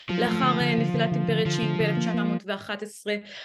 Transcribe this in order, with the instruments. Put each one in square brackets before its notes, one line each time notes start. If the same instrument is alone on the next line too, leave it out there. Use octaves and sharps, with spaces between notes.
[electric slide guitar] F3 [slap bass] F#3
[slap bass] A3
D3
D3
D3
D3
D3
D3
[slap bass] D3 [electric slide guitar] F3
[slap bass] D3
D3
A#3
A#3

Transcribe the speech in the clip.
לאחר אה, נפילת אימפריית צ'ינג ב-1911